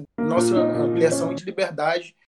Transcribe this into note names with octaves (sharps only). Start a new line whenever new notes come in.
A#3
A#2
D#4
A#2
F3
C#4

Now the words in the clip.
nossa ampliação de liberdade